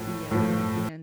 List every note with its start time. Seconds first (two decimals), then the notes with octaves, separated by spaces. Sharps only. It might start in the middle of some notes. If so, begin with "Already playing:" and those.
Already playing: A2 F3
0.31 A2 F3